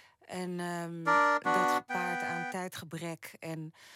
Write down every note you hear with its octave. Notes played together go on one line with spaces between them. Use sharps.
D4 A#4 D5
B3 D4 F#4
B3 G5